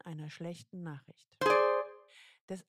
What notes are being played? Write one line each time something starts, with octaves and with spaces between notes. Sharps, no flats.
G#4 C5 D5